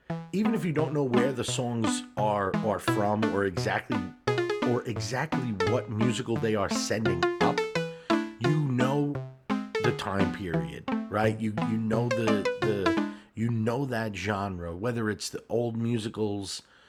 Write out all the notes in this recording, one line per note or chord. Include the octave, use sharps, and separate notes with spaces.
E3
G#3 B3
C3
G#3 B3 D4
B2
B3 D4
C3
E3 G#3
B2 E4
A3 D4
B2
B3 D4
B2 G#4
F4
G#4
B3 D4
A2
E3 B3 D4
A4
A2 G#4
G#3 D4
D3
A3 C4
C3 F4
F4
F3 B3 D4 G#4
A4
E3 B4
A3 D4 E4
E3 F4
A3 D4
C3
G#3 C4
A4
D3 G#4
F3 B3 D4
E3
A3 C4
A2
E3 B3
B2
C5
G#3 C4 D5
B4
C3 F4
E4
G#3 D4